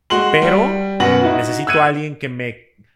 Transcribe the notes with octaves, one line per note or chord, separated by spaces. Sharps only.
G#3 F#4 C6 F#7
G3
F#2 B2 B4 F#5 A#6 F#7
D#4 E4 F#4
E6 F#6 G#6 C#7 D#7